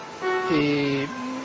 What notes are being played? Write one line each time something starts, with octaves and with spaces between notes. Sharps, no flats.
F#4